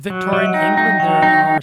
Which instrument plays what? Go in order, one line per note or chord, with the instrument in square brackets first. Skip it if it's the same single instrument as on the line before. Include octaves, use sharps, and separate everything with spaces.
[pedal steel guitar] F#3
[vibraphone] D#5
[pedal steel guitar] F#3 [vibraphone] E5
[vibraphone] F#5
[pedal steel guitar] D#4 [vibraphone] G5
[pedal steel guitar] D#4
[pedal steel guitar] F#3 [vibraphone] G5
[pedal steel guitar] D#4 [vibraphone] G5